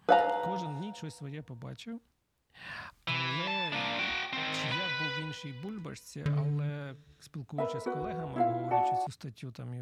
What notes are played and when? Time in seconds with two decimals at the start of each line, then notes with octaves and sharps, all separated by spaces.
0.09 B4 F5 A#5
3.08 E3
3.47 A5
3.73 A#3 D4
3.99 F#4 G5
4.33 D#3 C4
4.71 B4 B5
6.26 D3
7.58 A#4 B4 E5
7.86 F#4 B4
8.36 E4 F4 F5
8.71 F#4 D5 F#5 A5